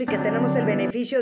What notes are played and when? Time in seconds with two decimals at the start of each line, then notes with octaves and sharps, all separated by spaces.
0.08 D3 F#3 C4 D4
0.57 E3 B3